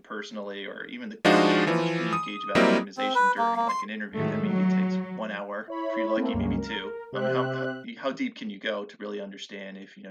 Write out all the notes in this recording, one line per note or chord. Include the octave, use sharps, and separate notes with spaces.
F3 G#3 D4 D#4 F4 F#4
E3 F3
D#6
F#3 G3 A#3 C4 E4 D#5
C4
B4
A#3
A#3
C6
A2 D#3 F#3 G#3 A3
F#3
E4 C#5 B5
A3 A#3 C4
C#2 G2 F#3 G#3 A#3 C#4
A#4
C3 G4 C5 E5 F#6